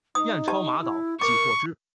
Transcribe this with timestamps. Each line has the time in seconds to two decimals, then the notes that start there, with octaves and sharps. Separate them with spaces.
0.15 D#4 D#6
0.48 G4 A5
0.81 E4
1.21 A#4 C#6 D6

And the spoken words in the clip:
彦超马倒，己获之。